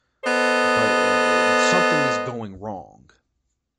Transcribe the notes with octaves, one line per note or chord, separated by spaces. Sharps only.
B3 A4 C5 D#5